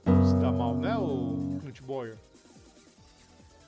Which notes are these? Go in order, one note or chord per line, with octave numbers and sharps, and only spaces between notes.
F#2 C#3 B3